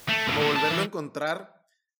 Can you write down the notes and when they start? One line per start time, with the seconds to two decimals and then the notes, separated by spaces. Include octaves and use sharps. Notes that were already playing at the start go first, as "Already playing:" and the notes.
0.09 A3
0.27 F2 A2
0.40 A#2 D3
0.56 D4 A5
0.70 E3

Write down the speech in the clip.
como volverlo a encontrar,